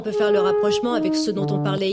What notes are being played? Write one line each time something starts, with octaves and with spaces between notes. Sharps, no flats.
G#4
D#4
D3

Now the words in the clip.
peut faire le rapprochement avec ce dont on parlait